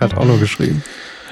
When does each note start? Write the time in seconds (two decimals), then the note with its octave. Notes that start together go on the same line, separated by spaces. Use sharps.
0.01 G3
0.11 F#2
0.21 D3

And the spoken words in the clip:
hat auch noch geschrieben.